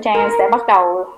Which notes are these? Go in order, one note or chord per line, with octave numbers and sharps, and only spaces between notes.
A#4